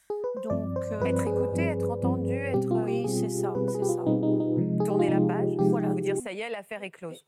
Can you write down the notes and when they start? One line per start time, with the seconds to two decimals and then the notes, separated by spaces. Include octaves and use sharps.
0.10 G#4
0.24 B4
0.37 C5
0.50 G2 F3 C4 D5
0.76 C5
1.00 G2 F3 C4 B4
1.27 G#4
1.52 G2 F3 C4
2.03 G2 F3 C4
2.54 B2 G3 C4 G4
2.71 F4
2.88 G4
3.04 B2 G3 C4 G#4
3.55 B2 G3 C4 B4
3.68 B4
3.75 G#4
3.82 G4
3.89 F4
4.06 B2 G3 C4 D#4
4.23 D#4
4.40 D#4
4.57 C3 F3 G#3
4.80 G#4
4.90 G4
4.99 F4
5.08 C3 F3 G#3 D#4
5.59 C3 F3 G#3 G4